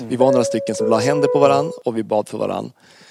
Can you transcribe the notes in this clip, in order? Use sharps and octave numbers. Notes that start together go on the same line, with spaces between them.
C#5
A4 B4